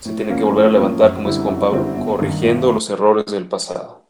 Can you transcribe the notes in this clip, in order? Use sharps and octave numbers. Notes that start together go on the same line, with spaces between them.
A2
F3 A#3 C#4
A2
F3 A#3 C#4
F#2
D3 G3 C4 E4
F#2
D3 G3 C4 E4
G1
G2 D#3
G1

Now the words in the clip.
Se tiene que volver a levantar, como dice Juan Pablo, corrigiendo los errores del pasado.